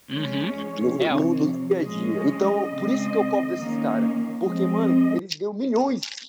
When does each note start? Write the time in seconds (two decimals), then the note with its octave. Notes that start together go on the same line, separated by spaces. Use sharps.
0.11 F3 G#3 C#4 C#5
0.97 C3 F3 C4
1.83 F3 G#3 C#4 D#5
2.69 C#3 G#3 C4
3.56 D#3 A#3 C#4
4.41 F3 G#3 C4 D#5